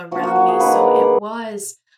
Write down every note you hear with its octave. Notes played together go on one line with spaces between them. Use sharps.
F3 A#3 D4 F#4
F#4
F#4
G#4
D3 F3 A#3 D#4 B4
D5
F#5